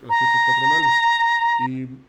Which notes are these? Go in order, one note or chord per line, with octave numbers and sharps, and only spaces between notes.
A#5